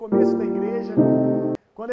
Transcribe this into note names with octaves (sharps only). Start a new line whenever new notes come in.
A2 G3 A#3 F4
C3 D#3 A3 D#4